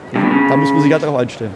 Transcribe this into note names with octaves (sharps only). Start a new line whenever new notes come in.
G2
B2
C#3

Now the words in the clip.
Da muss man sich halt darauf einstellen.